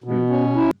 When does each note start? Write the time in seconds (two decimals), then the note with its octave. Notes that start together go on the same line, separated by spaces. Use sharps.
0.04 B2
0.30 C#4
0.56 E4